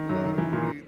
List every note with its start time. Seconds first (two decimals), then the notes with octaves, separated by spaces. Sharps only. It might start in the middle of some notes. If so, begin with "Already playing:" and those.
Already playing: D#3
0.09 F#2 F#3
0.24 D#3
0.38 E3
0.53 A#2 A#3